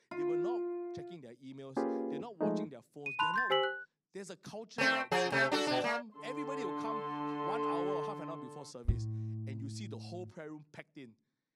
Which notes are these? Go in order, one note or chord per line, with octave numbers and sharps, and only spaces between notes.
F4
A#3 C#4 F4 G4 G#4 B4
F3 G#3 A3 D#4
D#7
A5 B5 C6 F#6 F7
C6 G6 A6
G4 C5 G#5 E6 B6 F#7
F#6
A3 C4
F3 G#4
C3 A3
D4 F#4 A4
B2 D4
A#3
D3 A4 C6
A2